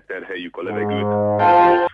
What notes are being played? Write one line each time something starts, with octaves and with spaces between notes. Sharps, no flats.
G#2
F4 C5 G5 A5